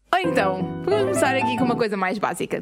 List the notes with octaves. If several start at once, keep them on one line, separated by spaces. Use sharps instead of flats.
F#2 E3 B3 C5
F#5
F#2 E3 B3
A2 G3 C4 E5
C5
D5
E5
A2 G3 C4 F#5
A5
D2 C3 E3 A3 F#5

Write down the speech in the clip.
Ou então, vamos começar aqui com uma coisa mais básica.